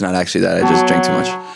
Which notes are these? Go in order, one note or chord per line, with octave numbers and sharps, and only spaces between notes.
F#3 B3 F#4 C#5 A5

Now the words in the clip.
not actually that I just drink too much?